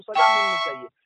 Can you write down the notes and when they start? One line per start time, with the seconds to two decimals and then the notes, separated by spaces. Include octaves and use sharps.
0.15 E5 G5 A5 C#6